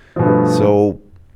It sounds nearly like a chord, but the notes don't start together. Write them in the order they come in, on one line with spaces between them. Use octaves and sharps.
F3 B2 G2 A3 B3